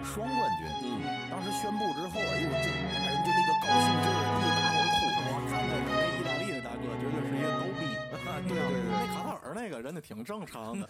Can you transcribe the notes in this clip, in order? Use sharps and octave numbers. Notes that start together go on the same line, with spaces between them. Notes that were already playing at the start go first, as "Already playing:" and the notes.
Already playing: C#2 C#3 G#3 C#4
A5
B2 G#3 C#4 G#5
F#5
G#5
G#5
D#2 C#3 F#3 E5
E5
G#5
A5
G#2 E3 G#3 B3 G#5
G#5
G#5
C#2 B2 G#3 C#4
F#5
D#5
E5
C#2 B2 A3 C#4
D#5
D#5
C#2 B2 F#3 C#5
B4
G#4